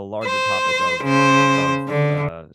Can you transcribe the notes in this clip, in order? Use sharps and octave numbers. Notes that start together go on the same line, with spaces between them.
C5
C#3 C5
D3